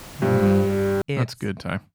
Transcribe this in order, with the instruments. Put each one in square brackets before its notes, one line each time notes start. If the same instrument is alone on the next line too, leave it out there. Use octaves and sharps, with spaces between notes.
[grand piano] G2 [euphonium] F3
[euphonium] G3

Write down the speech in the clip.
Mm-hmm. That's it's- good, time.